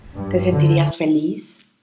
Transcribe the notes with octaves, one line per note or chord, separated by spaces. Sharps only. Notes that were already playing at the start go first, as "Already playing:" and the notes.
G2
D3